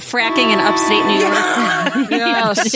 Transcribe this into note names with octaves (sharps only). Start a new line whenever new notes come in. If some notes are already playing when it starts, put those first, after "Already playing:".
D#4 E4 F#4 A5 C#6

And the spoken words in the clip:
fracking in upstate New York. yes.